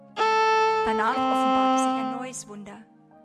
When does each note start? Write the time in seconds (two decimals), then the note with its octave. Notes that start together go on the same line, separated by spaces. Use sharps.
0.17 A4
1.13 C4